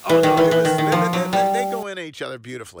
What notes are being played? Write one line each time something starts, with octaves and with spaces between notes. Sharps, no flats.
E3
D#3
E3
E3
D#3
D#3
F3
F#3
G3